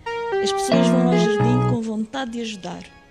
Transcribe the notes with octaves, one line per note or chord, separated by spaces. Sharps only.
A#4
G4
F3 A#3 E5
G#4
B1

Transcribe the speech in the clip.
As pessoas vão ao jardim com vontade de ajudar.